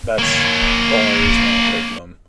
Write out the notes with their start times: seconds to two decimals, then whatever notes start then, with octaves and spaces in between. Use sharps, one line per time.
0.19 A#3 C#5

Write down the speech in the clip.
That's the only reason why I'm picking them.